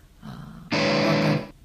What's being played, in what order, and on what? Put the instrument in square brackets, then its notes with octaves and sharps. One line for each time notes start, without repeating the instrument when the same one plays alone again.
[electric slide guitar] D#3 G#3 D4 E4 B4 C#5